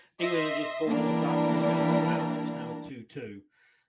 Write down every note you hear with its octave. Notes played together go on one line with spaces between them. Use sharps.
D#5 E5 C6
E3 G3 A#3 D4 A#4